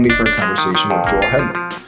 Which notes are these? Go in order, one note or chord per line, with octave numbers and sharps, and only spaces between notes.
D4
D4
G#3
D#3
D#3
F2
A#3
F4
F3
F3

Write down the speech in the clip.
me for a conversation with Joel Headley.